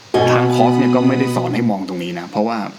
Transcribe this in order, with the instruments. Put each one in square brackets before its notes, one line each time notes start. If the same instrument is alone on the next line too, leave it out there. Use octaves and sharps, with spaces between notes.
[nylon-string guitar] B2 D#5 G#5 [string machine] B3 B5 D#6 [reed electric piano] F#4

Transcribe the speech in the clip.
ทางคอร์สเนี่ยก็ไม่ได้สอนให้มองตรงนี้นะ เพราะว่า